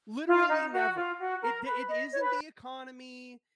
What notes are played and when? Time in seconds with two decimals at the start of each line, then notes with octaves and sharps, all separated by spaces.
0.27 F4
0.50 D#4
0.73 F#4
0.95 F4
1.19 F#4
1.42 A#4
1.65 B4
1.88 D#5
2.11 C#5
2.21 B4